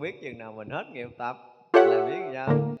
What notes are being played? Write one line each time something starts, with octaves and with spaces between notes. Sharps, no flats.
F4 G4 A4 C#5 E5 F#5
A2 D3 A#3